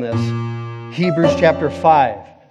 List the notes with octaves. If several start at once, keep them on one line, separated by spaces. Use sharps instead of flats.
A#2
E5
F2 C#4 D5 A5 F#7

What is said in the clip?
this Hebrews chapter 5,